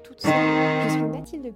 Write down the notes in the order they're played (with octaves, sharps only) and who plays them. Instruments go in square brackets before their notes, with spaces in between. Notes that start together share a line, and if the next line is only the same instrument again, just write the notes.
[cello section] D#3 C4